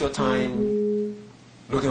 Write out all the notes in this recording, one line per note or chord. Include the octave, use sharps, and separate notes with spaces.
G#3
G#3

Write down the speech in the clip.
your time looking